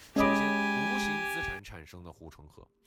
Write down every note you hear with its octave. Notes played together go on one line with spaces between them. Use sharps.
G#3 C#4 G4 D#5 G#5 B5 D6